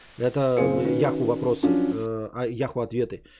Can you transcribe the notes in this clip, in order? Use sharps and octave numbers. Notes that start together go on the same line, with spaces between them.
F#1 C#3 C4 G#4 C5 C#7
D#3 C#4 F#4 B4
F3 F#3 C#4 D4